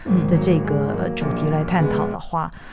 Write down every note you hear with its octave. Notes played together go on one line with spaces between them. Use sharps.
G#1 G#2 D#3
F#3 A#3
G#3
F#3 A#3
A#1 A#2
G#3 B3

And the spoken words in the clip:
的这个主题来探讨的话，